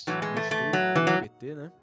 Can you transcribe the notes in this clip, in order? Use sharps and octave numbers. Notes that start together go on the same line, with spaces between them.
A2 E3 F#3
G#3
A3
A3
F#3
E3
F#3